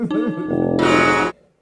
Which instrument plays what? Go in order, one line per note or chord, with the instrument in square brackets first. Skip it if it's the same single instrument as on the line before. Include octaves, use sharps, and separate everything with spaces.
[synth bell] D#4
[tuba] F1
[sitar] G#2 F#3 [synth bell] F4 F#6